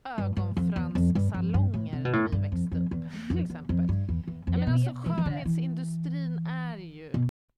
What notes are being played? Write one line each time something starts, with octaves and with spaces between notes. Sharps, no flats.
G2
G2
F2
E2
F2
G2
F2
G2
A2
C3
B2
A2
G2
F2
F2
E2
F2
E2
F2
G2
E2
E2
F2
B2
E3
E3
D3
E3
B2